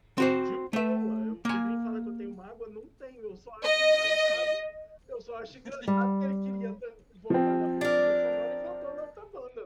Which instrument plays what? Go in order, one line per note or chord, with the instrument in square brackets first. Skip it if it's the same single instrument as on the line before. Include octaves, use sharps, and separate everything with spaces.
[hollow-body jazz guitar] C4 F#4 C5
A3 E5
A#3 G#5
[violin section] D#5
[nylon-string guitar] G3
[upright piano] F3 C4
[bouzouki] D4 A#4